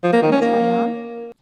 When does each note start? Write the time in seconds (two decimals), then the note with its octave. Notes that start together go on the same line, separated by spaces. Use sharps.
0.03 F3
0.13 A#3
0.22 D#3
0.32 C#4
0.41 A#3